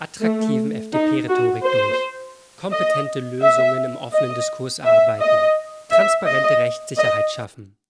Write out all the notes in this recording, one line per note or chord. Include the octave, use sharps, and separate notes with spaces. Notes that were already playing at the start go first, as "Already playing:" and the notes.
A3
D#4
F#4
C5
D#5
E5
D#5
E5
D#5
E5
D#5
D#5